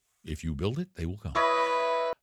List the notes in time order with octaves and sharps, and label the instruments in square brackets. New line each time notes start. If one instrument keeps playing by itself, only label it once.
[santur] E4 C#5 D#5 [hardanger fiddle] B4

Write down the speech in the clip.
If you build it, they will come.